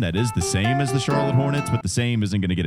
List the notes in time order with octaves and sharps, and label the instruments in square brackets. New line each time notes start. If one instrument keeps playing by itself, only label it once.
[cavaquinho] A4
G4
F4
G4
[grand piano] C3 F3 A3 E4 [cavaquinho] A4
[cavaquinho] A4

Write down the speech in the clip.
That is the same as the Charlotte Hornets, but the same isn't going to get